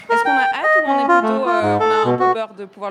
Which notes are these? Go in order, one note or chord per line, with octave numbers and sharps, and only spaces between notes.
A#4
G5
D#5
C#4
F4
A3
F4
G#2
A4
B2
F#4